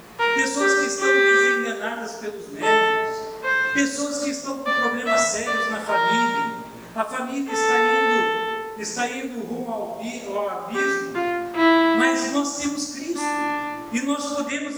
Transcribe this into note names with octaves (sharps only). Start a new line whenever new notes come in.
A#4
G4
G4
A4
C5
D5
E5
D5
A#4
A4
G4
F4
E4
D4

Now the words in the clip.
pessoas que estão desenganadas pelos médicos, pessoas que estão com problemas sérios na família, a família está indo, está indo rumo ao abismo, mas nós temos Cristo. E nós podemos,